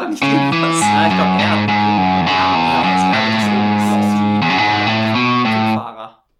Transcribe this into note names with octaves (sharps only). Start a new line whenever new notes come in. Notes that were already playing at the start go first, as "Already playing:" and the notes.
C#3
E3
G#2
F#2
G#2
G#2
F#2
E2
F#2
E2
F#2
A2
G#2
E2
F#2
G#2
A2
B2
A2